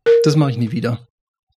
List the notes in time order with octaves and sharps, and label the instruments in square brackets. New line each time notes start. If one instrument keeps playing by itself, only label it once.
[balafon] A#4